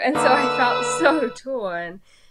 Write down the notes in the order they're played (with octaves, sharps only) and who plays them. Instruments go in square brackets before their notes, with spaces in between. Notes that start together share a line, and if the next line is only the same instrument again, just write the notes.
[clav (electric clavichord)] D3 A#3 D#4 [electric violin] B4 E6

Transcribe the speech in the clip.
And so i felt so torn.